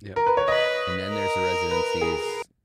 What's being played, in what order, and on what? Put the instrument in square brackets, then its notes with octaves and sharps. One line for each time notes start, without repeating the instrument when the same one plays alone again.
[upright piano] A#4
B4
C#5
[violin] B4 [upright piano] D#5
[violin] A#4
[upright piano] B4
G#4